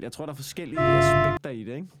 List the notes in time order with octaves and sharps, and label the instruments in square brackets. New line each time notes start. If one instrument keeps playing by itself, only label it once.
[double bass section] G1 C#3 [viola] F4 [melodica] E5